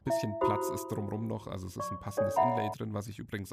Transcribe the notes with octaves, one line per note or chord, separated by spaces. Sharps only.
E4 E5
E4 F#4 G4 C5 B5 D#6
D5 C#6
C#4 D4 A4 C#5 D5
D#5 E5 F#5 A#5 B5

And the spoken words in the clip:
Bisschen Platz ist drumrum noch, also es ist ein passendes Inlay drin, was ich übrigens